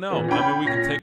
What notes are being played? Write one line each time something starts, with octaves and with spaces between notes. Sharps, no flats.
A#2 E3 B3
C#4 D4 G5 B5
A#2 C#4 A#6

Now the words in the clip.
know. I mean, we can take